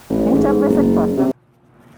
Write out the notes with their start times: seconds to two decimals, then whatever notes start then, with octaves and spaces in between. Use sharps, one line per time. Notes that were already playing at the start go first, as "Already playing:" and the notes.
0.10 A1
0.34 G#2
0.69 F#1
1.17 C3